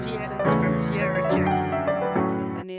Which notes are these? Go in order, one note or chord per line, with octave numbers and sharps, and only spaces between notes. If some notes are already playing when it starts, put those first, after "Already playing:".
Already playing: C#2 B2 F#3
D5
E2 C#3 E3 A3 C#4 C#5
C#5
C#5
C#5
E5
F#2 D3 F#3 D5
G5
F#5
E5
D5
B4
A2 F#3 A3 C#4